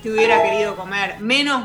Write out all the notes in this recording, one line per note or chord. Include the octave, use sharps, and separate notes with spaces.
G#5
A#4
A5
E5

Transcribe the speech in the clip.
te hubiera querido comer. Menos